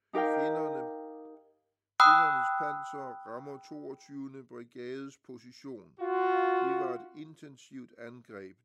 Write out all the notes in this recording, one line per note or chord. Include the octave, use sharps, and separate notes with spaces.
D#4 G4 A#4 F5 G5
G5 B5 D#6 E6 F#6
F4 F#4